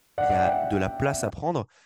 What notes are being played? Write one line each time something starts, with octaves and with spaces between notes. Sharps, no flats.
D5 F#5
D5 F#5
E5 G5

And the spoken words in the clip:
y a de la place à prendre.